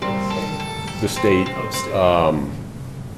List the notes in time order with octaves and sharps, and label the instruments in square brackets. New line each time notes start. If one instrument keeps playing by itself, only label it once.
[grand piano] G3 A#3 [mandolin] C4
[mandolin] A4
A4
A4
C4
C4
C4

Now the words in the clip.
the state. Um,